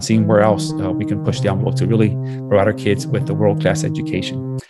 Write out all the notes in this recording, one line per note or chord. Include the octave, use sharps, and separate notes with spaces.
E3
F#3
D#3
D#3
B2
C3
B2
C3
D#3
C3
D#3
C3